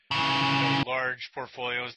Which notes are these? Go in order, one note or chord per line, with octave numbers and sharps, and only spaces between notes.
C#3 E3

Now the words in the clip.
you know, large portfolios.